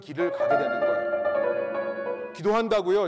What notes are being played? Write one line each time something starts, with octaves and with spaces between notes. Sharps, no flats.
C#5
D5
F5
D5
D5
D5
C#5
B4
C#5
B4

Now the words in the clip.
길을 가게 되는 거예요. 기도한다고요.